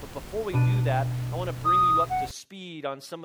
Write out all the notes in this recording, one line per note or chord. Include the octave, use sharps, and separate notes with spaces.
B2 D4 D#7
D#6
F#5